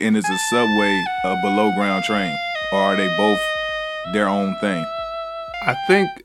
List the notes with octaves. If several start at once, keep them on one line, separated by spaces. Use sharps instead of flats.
G#5
A5
F#5
F5
D#5
E5
F5
G5
G5